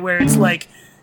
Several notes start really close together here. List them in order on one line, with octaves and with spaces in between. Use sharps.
C#4 D3 A3